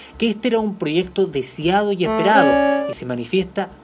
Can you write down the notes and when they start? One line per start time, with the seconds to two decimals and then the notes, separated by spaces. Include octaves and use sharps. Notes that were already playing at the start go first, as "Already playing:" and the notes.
2.05 A3
2.35 C#4 D5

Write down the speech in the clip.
que este era un proyecto deseado y esperado, y se manifiesta